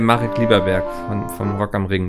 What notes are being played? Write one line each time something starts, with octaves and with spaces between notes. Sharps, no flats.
G3 D4
F2 F4
E3 G#3 F#4 A4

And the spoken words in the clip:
Marek Lieberberg von, vom Rock am Ring.